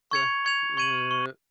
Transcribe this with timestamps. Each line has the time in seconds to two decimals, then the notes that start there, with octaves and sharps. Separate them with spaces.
0.11 C#6 G#6 C#7 F7
0.45 C#6 G#6 C#7 F7
0.77 C#6 G#6 D#7 F#7
1.11 C#6